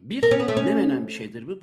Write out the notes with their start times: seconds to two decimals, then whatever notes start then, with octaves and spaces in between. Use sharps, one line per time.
0.23 A#4
0.31 C#4
0.40 B3
0.48 A3
0.57 C#4